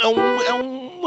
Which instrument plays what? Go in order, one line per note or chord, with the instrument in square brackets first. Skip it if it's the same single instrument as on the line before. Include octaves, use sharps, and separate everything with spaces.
[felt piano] G4 [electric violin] B4